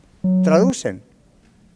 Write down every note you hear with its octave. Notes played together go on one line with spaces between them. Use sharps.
F#3